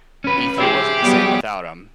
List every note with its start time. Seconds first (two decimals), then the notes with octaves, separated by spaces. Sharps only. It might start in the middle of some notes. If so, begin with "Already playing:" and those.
0.24 C#4 B4
0.58 G4 G#4 C5 E5
1.01 F#3 G3 B3